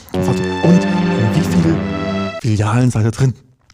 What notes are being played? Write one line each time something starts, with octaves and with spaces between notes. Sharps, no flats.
F#2 A5
G2 F3 A5
E2
E5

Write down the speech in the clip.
Und, fragte, und in wie viel Filialen seid ihr drin?